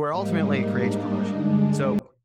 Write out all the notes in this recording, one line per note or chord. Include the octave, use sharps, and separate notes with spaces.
G#2 G3 A#3 D#4
D4
G2 D3 G#3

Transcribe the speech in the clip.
where ultimately it creates promotion. So